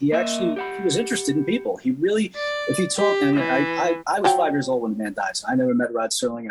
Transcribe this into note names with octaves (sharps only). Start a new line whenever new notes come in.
A#3 D#5 E5
G4 F#5 B5
D5
G4
E3
F3 F#3 G5